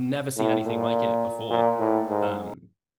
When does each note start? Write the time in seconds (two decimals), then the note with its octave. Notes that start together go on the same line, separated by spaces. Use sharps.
0.37 A2
0.65 A#2
1.50 A#2
1.79 A2
2.09 G#2